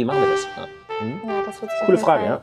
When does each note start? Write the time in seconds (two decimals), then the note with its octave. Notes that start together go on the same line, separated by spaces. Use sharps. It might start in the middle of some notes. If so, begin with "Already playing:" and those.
0.11 G4
0.89 A4
1.28 G4
1.68 E5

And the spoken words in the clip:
Wie machen wir das? Ja. Hm? Ja, das wird sich Coole Frage, ja.